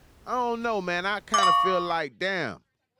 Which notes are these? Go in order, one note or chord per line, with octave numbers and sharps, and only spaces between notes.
F5 C#6 D6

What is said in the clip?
I don't know, man. I kind of feel like, damn,